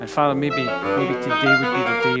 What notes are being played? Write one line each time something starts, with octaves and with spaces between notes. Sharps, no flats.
E5
C#4
G2
F#3
B2
D#4
F5
B3
F#3
A#3
A#4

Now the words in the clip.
And Father, maybe, maybe today would be the day